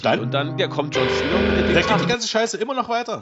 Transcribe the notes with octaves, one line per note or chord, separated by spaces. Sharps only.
C3 D#3
E2 G4 A4 B4 C5
G1 D#2 G#3 B3 G4
C#3 E3 F3 C#6